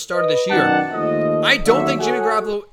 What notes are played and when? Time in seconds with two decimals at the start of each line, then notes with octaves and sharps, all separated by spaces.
0.13 B4 D#5
0.50 F#2 B2 D#3 D5 F#5 A5
0.92 D#2 F3 A3 D#5
1.65 D#2 D3 F#3 C#5 E5
1.98 F#4 G#4 A4 C#5 F#5 G#5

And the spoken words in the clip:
starter this year, I don't think Jimmy Garoppolo